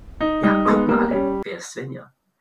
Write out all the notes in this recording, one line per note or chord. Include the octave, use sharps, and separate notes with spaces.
D#4
G3 D#4
G#3 B3
G3 A#3
G3 C#4